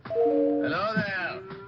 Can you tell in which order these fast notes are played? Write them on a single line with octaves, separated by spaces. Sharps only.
E5 A#4 F5 D4 C#5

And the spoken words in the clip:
Hello there.